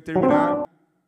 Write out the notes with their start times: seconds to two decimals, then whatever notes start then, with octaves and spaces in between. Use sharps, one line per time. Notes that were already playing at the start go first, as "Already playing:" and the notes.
0.16 F#3
0.23 C4
0.31 D4